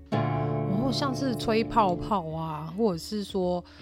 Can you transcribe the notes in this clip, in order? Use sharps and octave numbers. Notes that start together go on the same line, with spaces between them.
D2 A#2 D3 A3